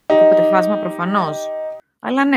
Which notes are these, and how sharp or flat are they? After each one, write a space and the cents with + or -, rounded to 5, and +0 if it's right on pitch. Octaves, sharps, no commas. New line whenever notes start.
D#4 +10 G4 +0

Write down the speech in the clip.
Αφού είπατε φάσμα προφανώς. Αλλά ναι.